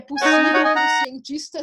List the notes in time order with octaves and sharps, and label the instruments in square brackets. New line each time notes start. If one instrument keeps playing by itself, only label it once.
[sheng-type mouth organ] G#5
[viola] D#4 [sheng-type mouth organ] C#5 F#5
[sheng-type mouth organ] D#5 G#5
D#5 G#5
C#5 F#5
D#5 G#5
F#5 A#5